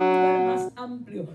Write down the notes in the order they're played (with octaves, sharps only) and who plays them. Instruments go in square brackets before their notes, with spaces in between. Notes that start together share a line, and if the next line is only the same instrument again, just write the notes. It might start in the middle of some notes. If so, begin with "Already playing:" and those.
Already playing: [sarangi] F#3